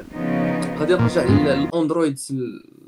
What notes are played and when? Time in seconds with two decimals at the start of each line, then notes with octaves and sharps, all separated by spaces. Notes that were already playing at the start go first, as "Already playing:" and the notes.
0.11 C#3 F3 B3 D#4
0.99 F2 A#2 D#3 F#3 B3 F4
1.28 G#2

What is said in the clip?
غادي نرجع للاندرويد